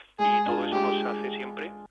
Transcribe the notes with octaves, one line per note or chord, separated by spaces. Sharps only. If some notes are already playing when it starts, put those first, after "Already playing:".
G#3 G#4
D4 F4 G#4
G#3 G4